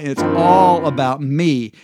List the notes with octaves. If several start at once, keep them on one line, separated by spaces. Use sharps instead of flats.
G2 D#3 F3 C4